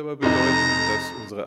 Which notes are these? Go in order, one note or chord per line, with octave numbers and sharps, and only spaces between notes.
F1 F2 C3 D#4 A#5